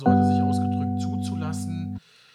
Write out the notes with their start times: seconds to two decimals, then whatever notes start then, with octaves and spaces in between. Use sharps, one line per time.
0.06 G2 G3 B3 F#5